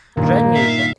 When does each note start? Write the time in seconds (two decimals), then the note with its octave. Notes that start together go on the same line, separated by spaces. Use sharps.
0.17 G2 A#2 D#3 A#3
0.54 E5 F5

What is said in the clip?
«Жаль мне уезжать.